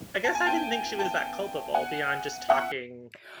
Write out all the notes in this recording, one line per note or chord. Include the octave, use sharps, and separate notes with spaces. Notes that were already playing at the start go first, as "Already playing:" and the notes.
A5
G#5
G5 A5
G5 A5
F#5 G#5
E5 F#5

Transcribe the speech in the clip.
I guess I didn't think she was that culpable beyond just talking